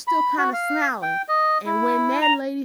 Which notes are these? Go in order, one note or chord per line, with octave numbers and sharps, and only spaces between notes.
B5
F#4
F5
G5
D#5
E4
A#5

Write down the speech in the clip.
still kind of smiling. And when that lady